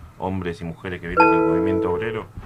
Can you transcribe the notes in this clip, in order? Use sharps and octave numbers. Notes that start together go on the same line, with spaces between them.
E4 A4 B4 A5